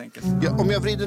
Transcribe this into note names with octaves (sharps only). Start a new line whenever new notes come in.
D2 C3 F#3
A3